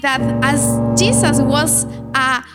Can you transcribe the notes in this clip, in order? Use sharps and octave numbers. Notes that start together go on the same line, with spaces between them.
C#2 A#2